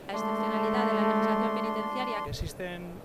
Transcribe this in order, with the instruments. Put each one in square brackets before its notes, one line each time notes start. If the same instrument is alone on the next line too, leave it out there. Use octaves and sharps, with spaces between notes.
[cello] G#3 [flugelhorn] A3 [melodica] D4 C6